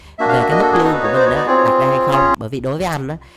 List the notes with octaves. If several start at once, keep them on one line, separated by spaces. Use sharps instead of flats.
A#3 D4 F#4 E5
F5
E5
D#5
A4
G#4
B3 D#4 F#4 A4
B4
C#5
C5 D5
C#5
D5
C4 F4 G#4 D5
C#5
C#4 F4 G#4 C#5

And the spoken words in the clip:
về cái mức lương của mình đó đặt ra hay không. Bởi vì đối với anh đó